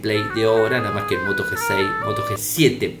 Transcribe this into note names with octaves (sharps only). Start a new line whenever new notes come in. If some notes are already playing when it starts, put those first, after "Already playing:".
A4
F#4
G4
F#4
G#4
G#4
C5
B4
B4
A4
A#4
A4
D5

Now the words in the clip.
Play de ahora, nada más que el Moto G6, Moto G7